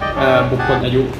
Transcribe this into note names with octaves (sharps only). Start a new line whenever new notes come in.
D5 D#5 G5
C#4 D4 C#5
G4 G#4 F#5 G#5 A5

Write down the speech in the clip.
บุคคลอายุ